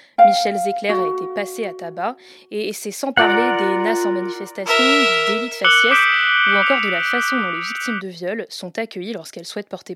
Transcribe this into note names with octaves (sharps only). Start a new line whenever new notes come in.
F5 G5
F#4
F4 A#4 D5 F#5
A#4 E5
D6 E6 F#6 C#7 F#7 G7
D6 D#6 G6 B6 D7 E7
F7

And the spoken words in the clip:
Michel Zecler a été passé à tabac, et c'est sans parler des NAS en manifestation, des délits de faciès, ou encore de la façon dont les victimes de viol sont accueillies lorsqu'elles souhaitent porter